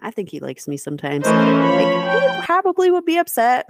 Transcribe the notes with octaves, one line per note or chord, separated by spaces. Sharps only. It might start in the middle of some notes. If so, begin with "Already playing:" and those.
E3 A3 C#4 A#4 C5 D#5
F3 F4 C#5 B5
G5